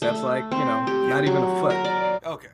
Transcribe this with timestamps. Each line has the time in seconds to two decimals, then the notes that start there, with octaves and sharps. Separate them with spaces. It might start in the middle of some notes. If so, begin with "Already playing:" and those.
0.02 A3
0.52 C4
0.87 G4
1.26 F#3
1.70 A#4
1.84 D5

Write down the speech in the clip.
That's like, you know, not even a foot. okay.